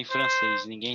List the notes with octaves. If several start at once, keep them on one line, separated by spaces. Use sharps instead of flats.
C5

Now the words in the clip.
em francês, ninguém